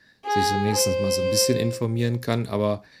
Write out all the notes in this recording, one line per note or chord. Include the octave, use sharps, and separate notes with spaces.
G#4
C5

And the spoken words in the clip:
sich so wenigstens mal so ein bisschen informieren kann, aber